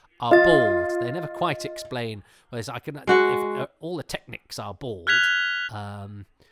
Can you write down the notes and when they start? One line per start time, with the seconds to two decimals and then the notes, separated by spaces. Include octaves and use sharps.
0.31 F4 D#5 A6
3.07 G#3 F#4 F#5
5.07 F6 F#6 G#6 B6 F7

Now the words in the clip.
are bald. They never quite explain. Whereas I can, if uh, all the Technix are bald, um,